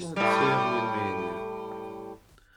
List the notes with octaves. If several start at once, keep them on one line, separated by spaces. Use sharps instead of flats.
A2 G3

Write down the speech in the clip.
ну, стали. тем не менее.